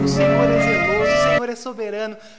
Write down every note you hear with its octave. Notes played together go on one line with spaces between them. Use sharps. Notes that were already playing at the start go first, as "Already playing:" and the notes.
Already playing: C#3 F#3 A3
D5 E5
D#5 F5
D3 F#3 B3 D5 E5